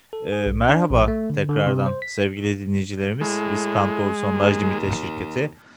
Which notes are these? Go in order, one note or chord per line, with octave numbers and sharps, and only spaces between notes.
A4
G#4
B1
D4
A#1
A3
D3
D3
C3
C5
B6
A2 G#3
D#2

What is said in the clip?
Ee, merhaba tekrardan sevgili dinleyicilerimiz. Biz Kantol Sondaj Limite şirketi.